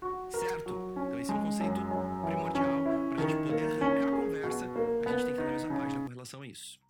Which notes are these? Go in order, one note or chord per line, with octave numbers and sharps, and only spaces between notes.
F#4
A#4
F#3
C#4
G#3
F#2
F#2
E3
C#4
E4
D#3
A#3
C#4
G#4
B2
A#3
B3
D#4
C#3